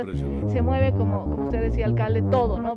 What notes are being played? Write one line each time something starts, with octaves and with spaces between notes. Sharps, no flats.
C#2
G#2
E2
G2
D2
C#3
B1
A#1
A#2
G2
B1
A#3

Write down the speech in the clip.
impresionante. Se mueve, como, como usted decía, alcalde, todo, ¿no?